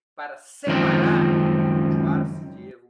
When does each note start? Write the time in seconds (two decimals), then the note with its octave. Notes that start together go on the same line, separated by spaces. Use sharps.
0.67 C#2 F#2 D#3 F3 C4